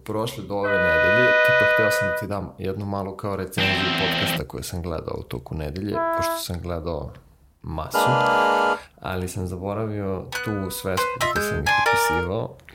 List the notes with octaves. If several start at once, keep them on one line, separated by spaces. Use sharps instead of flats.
B4 D#5
E2 C4
E4
G#3 A#3 D4 G#4 B4 F6
B3 F#6
B4 C5
F4 D#5 E5
G#3 G6
D4 G#5 C6
A#4 D5 G#5 A#5